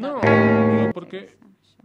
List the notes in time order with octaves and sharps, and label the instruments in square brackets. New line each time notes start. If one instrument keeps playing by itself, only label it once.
[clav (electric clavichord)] D#2 C#4 [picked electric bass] A2